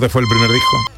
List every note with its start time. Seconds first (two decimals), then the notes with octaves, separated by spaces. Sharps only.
0.20 C6